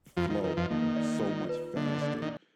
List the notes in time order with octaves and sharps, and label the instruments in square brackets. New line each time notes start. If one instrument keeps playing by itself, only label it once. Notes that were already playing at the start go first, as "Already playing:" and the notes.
[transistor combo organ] F2 F3 [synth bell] F4
[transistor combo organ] D#3
[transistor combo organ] D#3 [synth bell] B4
[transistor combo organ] F2 F3
[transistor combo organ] D#3 [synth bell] A#3
[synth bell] D5
F4
B4
[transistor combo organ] D3 [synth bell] A#3
[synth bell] D5
[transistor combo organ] D#3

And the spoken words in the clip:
flow so much faster.